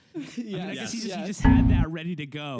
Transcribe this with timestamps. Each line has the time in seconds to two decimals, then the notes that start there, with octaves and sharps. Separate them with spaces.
1.45 E1 A1 F2 A#3 C4